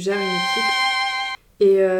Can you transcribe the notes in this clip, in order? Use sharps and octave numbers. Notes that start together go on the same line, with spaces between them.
G5 C6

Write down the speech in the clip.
gères une équipe et